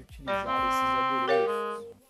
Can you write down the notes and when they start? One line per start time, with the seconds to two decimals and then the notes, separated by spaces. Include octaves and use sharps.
0.28 G3 D5
0.47 C4
1.28 G4 A#4 C#5 F5
1.47 G#3